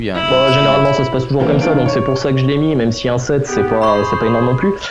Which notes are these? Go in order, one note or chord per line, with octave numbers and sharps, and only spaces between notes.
E4
E3 A#3 C4
D#3 D4 F5 D7
C#5
B3 G4
G#4 C5 B5 C#6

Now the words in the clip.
Il y a- il y a un Bah, petit généralement, ça se passe toujours comme ça, donc c'est pour ça que je l'ai mis, même si un 7, c'est pas, c'est pas énorme non plus.